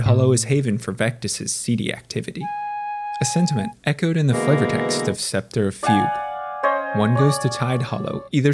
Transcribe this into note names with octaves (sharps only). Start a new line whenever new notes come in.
A2
G#5
B2 D3 E3 G#3 A#3
D5 F5 F#5 G#5
C#4 C5 C#5 D#5
C#5 D5